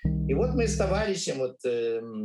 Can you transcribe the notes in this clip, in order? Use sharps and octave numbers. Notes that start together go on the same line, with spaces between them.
C2 D#3 G3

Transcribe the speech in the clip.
И вот мы с товарищем, вот э,